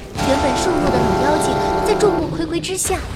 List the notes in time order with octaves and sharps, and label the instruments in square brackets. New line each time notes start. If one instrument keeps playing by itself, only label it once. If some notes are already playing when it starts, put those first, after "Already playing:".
[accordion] D4 E4 F#4 A4 F5 G5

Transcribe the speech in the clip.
原本瘦弱的老妖精在众目睽睽之下